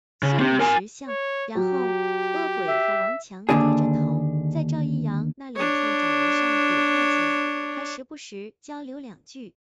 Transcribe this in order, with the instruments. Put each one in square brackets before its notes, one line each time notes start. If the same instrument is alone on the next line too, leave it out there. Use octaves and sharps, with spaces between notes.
[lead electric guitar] C#3
C4 G4
A#4 G#5
[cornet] C#5
[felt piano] F#3 [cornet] G4
[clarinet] E5
[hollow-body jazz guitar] D#2 G#2 D3 D4 G#4
[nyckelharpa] D4 C#5